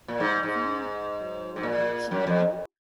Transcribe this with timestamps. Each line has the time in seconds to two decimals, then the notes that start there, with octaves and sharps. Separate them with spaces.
0.08 A#2
0.20 G#2
0.43 G#2
1.56 G#2
1.63 A#2
2.11 F#2
2.27 F2